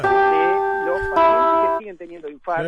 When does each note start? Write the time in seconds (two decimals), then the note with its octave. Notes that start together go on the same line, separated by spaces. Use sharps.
0.04 G4 A5
1.16 E4